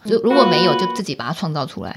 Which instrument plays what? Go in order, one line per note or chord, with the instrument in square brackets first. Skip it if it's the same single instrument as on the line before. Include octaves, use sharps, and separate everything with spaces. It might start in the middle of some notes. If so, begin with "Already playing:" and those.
[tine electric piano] A#3 F4 [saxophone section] F#4 [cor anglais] B4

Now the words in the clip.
就如果没有，就自己把它创造出来。